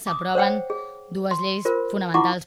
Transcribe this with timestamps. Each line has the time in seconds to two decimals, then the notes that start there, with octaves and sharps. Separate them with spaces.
0.07 D6 D#6
0.35 C5 C#5 F#5 G5
0.70 G#4
1.31 C6
1.65 F4 A#4 C5
2.14 E4 F4 F#5 C#6 D6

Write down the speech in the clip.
s'aproven dues lleis fonamentals